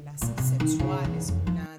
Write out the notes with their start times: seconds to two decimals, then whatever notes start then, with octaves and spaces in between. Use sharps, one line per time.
0.22 A#2
0.38 C3
0.60 D#3
0.79 C#3
1.04 E2
1.28 F2
1.47 F3